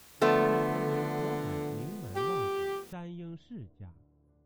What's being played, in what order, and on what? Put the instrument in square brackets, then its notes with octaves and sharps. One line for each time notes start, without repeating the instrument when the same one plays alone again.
[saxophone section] D3 [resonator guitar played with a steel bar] F3 A3 B3
[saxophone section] G4